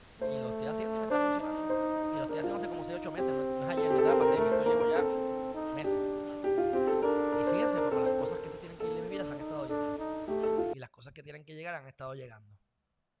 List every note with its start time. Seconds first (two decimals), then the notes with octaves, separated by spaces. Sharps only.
0.21 A3 C5
1.10 D4 C5
1.40 D#4
1.70 C5
2.29 D4 A#4
2.44 F4
2.58 D#4
3.17 C4 G4
3.77 A4
3.90 G4
3.98 A4
4.07 A#4
4.21 A#4
4.37 A3 A#4
4.51 C5
4.66 A#3 A#4
4.80 A#4
4.95 C4 A4
5.54 D#4
5.84 D4 G4
6.44 G4
6.58 F4
6.73 C4 G4
6.87 A4
7.02 D4 A#4
7.32 A#4
7.47 C5
7.62 C5
7.77 A#4
7.91 C4 A4
8.06 C5
8.21 A#4
8.80 A#3 A4
9.11 D4
9.39 D#4
9.69 D4 A4
9.99 D#4
10.28 A3 G4
10.43 A4
10.58 F4